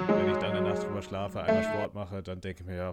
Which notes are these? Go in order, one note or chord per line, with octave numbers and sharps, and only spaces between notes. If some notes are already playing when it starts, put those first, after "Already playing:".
Already playing: F#3
G#3
A3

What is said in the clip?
wenn ich dann eine Nacht drüber schlafe, einmal Sport mache, dann denke ich mir, ja,